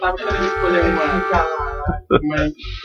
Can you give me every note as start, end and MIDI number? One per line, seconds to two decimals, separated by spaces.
0.21 1.80 67
0.21 1.80 69
0.21 1.80 86
0.21 1.80 89